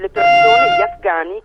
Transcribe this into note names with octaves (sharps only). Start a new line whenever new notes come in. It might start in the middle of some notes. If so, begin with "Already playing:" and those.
F5